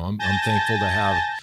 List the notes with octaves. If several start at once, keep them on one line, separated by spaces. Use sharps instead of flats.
G#5 A5 G6 A6 A#6